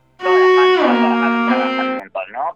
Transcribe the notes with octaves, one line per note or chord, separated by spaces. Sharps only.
F#4
A#3
C4